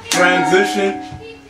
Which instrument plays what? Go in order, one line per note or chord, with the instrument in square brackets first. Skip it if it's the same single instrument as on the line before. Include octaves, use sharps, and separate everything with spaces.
[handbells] C#4 D#4 F#5 G#6 C7 C#7